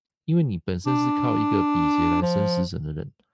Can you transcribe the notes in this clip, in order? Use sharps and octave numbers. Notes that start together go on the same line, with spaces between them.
D4
F3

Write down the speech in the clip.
因为你本身是靠一个比劫来生食神的人，